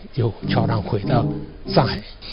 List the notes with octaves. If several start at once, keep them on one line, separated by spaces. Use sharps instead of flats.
G2 D3 F3 G#3 B3
D#2 D3 G#3 B3 D#4
B2 G3 C4 F4